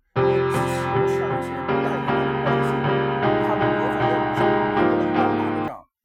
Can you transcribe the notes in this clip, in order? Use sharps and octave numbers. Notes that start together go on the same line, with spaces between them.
F2 C3 G3
F2 C3 G3
F2 C3 G3
F2 C3 G3
C#2 C#3 G3 A#3
C#2 C#3 G3 A#3
C#2 C#3 G3 A#3
C#2 C#3 G3 A#3
C2 A#2 G#3 D#4 G4
C2 A#2 G#3 D#4 G4
C2 A#2 G#3 D#4 G4
C2 A#2 G#3 D#4 G4
G#2 F3 A#3 D#4 G4
G#2 F3 A#3 D#4 G4